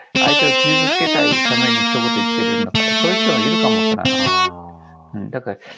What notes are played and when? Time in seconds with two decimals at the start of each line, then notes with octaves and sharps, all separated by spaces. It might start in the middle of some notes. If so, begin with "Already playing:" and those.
0.16 C4
0.27 D4
0.39 C4
0.94 F#4
1.06 D#4
1.19 D4
1.32 C4
1.45 A#3
2.75 A3
4.05 C4
4.26 F#4